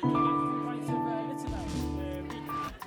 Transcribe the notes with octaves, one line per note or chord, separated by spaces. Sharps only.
D3 B3 E4 B5
D6
B5
D3 B3 E4 A5
D3 B3 E4
D6